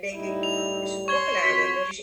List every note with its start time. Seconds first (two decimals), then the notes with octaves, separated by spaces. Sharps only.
0.15 A2 G3 D#4 E4
0.43 F7
1.08 C#5 C6 C#6 G#6 G7
1.43 F2 F#4 B6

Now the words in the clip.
denk ik, er is een klokkenluider. Er is